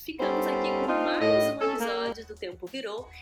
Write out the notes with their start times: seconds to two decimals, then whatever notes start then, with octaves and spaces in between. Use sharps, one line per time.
0.19 G3 B3 C#4 D#4 A4 C5
0.88 C4 D4 D#4 F4
1.20 A2 D#5
1.61 C#4 A4
1.79 A#3